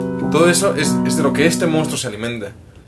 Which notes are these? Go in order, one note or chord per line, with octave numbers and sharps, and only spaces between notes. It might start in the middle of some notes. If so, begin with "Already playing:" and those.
Already playing: C3 F#3 B4
C3 F#3
B2 F#3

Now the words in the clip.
todo eso es, es de lo que este monstruo se alimenta.